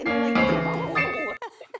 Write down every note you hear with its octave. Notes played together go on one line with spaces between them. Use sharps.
A#3 C#4 C7
C#2 C4 C#5 C7
C#3 E3
D#6 A6 C7 C#7 E7